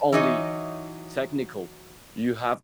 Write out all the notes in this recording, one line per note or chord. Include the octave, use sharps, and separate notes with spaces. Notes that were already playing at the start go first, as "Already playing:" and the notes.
E3 F#3 D#4 C#5 D#5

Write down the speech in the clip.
only technical, you have